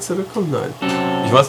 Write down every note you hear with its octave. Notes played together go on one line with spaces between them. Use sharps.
C3 F#3 C#4 A4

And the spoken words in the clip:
zurückkommt? Nein. Ich weiß